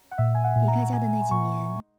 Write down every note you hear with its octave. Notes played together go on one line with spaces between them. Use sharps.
F#5
A#2 E5
G#5
F#5
A#2
A#5
A#2 G#5
A#2 C#6